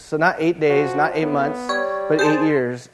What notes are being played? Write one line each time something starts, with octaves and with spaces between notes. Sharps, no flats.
F3 F#4
A2 B3
G3 C#5
G#4 C5 A5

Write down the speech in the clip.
So not eight days, not eight months, but eight years.